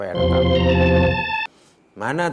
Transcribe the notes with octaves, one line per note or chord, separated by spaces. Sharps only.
E2 C3 F3 C6
C6
C6
A#5
A5